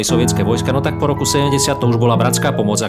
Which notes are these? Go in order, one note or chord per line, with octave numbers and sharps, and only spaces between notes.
E2
G#2
B3
C#7
B5
G#4
D#5
A#2
F3
G#6
D#5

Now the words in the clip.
sovietské vojska, no tak po roku 70 to už bola bratská pomoc a